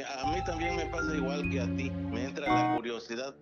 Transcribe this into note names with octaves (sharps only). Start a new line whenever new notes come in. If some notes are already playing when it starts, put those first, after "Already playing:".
A1 D#2 G5 G#5 E6
F4 G4 G5 C7
F3 C#4 D#4 F6
C#2 F#2 D#7
B2 A3 D#4 F#5 C#6 C7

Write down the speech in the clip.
a mí también me pasa igual que a ti me entra la curiosidad